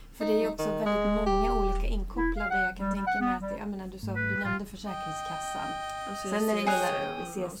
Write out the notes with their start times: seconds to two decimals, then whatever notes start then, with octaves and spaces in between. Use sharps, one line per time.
0.21 D#4
0.59 D#3
0.86 G#3
1.26 G4
2.16 E4
2.37 F5
2.50 F#5
2.79 G3
2.95 G3
3.07 F#5
3.20 B3
3.41 G3
4.03 G#2 A3
4.16 B4
4.45 A2 F3 F4 A6
4.88 D#5 G5
6.67 G#4 C#5 G5 D#6 F#6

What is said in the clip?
För det är också väldigt många olika inkopplade. Jag kan tänka mig att, det- jag menar, du, sa, du nämnde Försäkringskassan. Och så Sen är det hela CSN och så